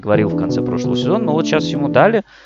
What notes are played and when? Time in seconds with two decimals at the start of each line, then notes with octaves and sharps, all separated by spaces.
0.14 E2
0.31 D4
0.49 B2
0.66 B3
0.84 B2
1.02 B2
1.21 A3
1.38 D4
1.56 E2
1.74 D4
1.91 D3